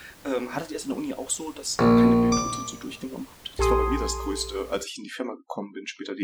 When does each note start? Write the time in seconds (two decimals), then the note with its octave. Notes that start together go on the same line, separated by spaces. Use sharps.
1.79 A#1
2.32 D6
3.59 A#1 G4 A4 G#5 C6 D#6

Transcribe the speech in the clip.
Ähm, hattet ihr es in der Uni auch so, dass ihr keine Bildtools und so durchgenommen habt? Das war bei mir das Größte, als ich in die Firma gekommen bin, später die